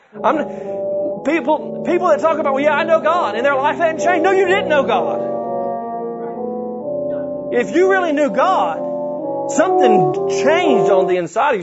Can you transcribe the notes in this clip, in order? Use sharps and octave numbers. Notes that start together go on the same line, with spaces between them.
D#2 D3 F#3 G#3
B1 A2 F3 G3
G#1 G#2 E3 G#3
G#1 F#2 D#3 F#3 G3 A3
C2 A#2 F3
D2 C#3 F3
A#1 A2 E3 G3 G#3
F2 C3 F3
D2 C3 E3 G3
E2 B2 F#3
F#2 C#3 E3 G3 G#3 A#3
C#2 B2 F#3
G#1 G#2 F3
A1 G#2 F3 A3 B3
F2 C#3 F3 C4 D4
G#1 F#2 C#3 F3
G#1 G2 E3
B1 B2 F#3 C4 D4
D2 D3 F3 C4 D4
F#2 C#3 E3 C#4 D#4
G2 D3 G3 E4 F#4
F2 C#3 F3 F4 G4
G2 D3 F#3 F4 G4